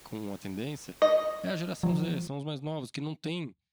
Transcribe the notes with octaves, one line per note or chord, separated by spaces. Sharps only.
D#5
F3